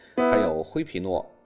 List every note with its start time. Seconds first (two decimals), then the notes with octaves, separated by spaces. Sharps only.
0.18 B3 E4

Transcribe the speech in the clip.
还有灰皮诺，